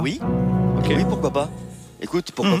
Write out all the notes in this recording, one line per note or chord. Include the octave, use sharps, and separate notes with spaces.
C#2 B2 D#3 F3 F#3 B3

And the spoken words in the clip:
oui. Ok. Et oui, pourquoi pas? Écoute, pourquoi Mhm.